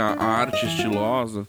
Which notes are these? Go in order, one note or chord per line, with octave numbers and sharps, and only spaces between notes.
D4
E4
C#3
D#5
E3
F4
D4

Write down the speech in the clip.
A, arte estilosa.